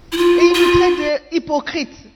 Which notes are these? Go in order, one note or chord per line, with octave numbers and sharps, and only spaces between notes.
E4
F4
F4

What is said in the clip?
Et ils nous traitent d'hypocrites.